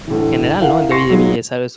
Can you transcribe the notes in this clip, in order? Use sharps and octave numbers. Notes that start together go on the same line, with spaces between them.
D2 A2 D3 E3
E4 A#4 F5 F#5
C6 C#6 A#6 C7 C#7
F#3 G#3 B3 D#4 F4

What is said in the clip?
general, ¿no? En WWE, ¿sabes?